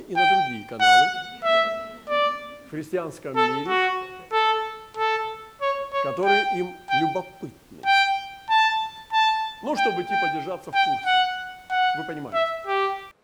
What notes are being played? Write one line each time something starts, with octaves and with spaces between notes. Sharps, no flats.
G5
F#5
E5
D5
A4
F#4
A4
A4
C#5
C#5
G5
G5
G5
A5
A5
G5
G5
G5
F#5
F#5
E5
G4